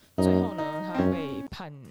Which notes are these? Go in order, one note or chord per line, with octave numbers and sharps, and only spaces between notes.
F#2 D#4
D#4
C4
F#2 C#4